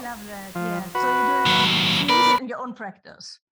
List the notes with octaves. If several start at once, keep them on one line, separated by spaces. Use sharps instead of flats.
F3
F#4 B4
D#2 F#3
B3 A#4 B4 D5